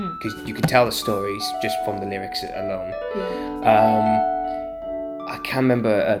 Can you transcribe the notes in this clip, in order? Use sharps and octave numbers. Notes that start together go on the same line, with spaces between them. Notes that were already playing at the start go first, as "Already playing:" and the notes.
Already playing: E6
D4 F#4 A4 F#6
F#6
D6
F#5
E5
F#5
B3 E4 A4
E5
D5
B4
A4
B4
B3 D4 A4
F#5
E5
A5
F#5
E5
F#5
E5
D4 F#4 A4 E5
D6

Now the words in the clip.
because you can tell the stories just from the lyrics alone. yeah. Um, I can't remember uh,